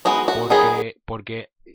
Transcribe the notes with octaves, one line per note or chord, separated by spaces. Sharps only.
G#3 B3 D#4 F#4
F#4
D#3 F#3 B3 D#4 G#4